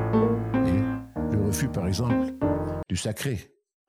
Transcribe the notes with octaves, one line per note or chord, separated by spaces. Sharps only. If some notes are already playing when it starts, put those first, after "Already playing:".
Already playing: A1 A2 F3
A3
A#3
C4
D#2 D#3 A#3 D4
C4
F1 F2 D#3 D4